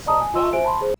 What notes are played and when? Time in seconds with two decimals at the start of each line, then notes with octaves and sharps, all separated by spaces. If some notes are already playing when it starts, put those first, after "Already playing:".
0.06 D5 D#5 A5 A#5 D#6
0.21 G#5
0.34 F4 D#5 C6 E6
0.53 C5 E5 G#5 D7
0.65 A5 B5 C6
0.81 G#4 C5